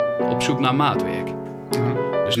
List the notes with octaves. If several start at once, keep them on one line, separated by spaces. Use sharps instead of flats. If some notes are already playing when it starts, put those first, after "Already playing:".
Already playing: B2 B3 D5
B2 F#3 B3
C#3 F#3 A3
C#3 F#3 A3 G#4
B4
D5